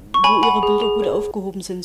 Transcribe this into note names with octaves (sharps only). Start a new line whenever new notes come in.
C#6
C#5 G#5 B5
F#5 G#5 B5
G#4
G#4
C#5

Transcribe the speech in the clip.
wo Ihre Bilder gut aufgehoben sind?